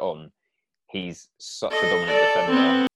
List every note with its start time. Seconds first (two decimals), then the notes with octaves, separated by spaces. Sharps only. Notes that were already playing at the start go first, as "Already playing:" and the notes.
1.71 A4 D#5
2.05 A4 D5
2.50 B3 C4